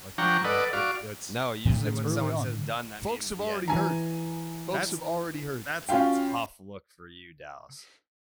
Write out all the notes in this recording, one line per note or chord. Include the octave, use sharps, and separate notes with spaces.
F3 D4 F#5 G5 A#5 C#6
A4 B4 D5 D#5 F#5
F#4 D5 F5
A2 D3 D#3 A3
E3 G#5 A#5
C#4 F4 F#4 F5 G5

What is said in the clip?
Like you, you know that that's No, usually That's when early someone on. says done, that folks means have already end. heard. Folks That's- have already heard. That's a tough look for you, Dallas.